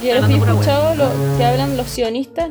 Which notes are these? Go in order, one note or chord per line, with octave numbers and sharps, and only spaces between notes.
G#2
C#3